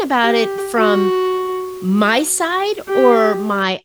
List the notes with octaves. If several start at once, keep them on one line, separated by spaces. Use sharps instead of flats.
G4
F#4
G4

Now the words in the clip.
about it from my side or my